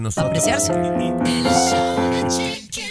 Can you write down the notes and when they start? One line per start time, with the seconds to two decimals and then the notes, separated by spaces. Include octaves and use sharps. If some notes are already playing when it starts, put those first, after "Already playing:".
0.17 F#2 D#5
0.43 G#2 E5
0.69 F3
0.95 E2
1.20 E2
1.45 F2 F5
1.55 F#5
1.67 F2 F5
1.97 F2
2.22 F2